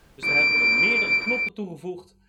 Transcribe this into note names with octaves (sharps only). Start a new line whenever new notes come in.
D7